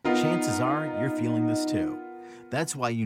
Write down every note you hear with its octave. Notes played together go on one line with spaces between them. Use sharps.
B3 D#4 F4 A#4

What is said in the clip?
chances are you're feeling this too. That's why you